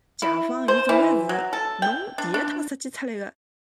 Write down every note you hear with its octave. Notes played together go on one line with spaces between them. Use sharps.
E4
C5
E3
F#3
A4
G5
D4
D4